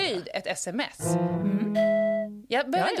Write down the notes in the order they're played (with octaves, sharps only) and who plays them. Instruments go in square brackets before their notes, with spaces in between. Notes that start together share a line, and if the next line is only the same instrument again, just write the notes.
[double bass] E3 F3
G#3
[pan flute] E5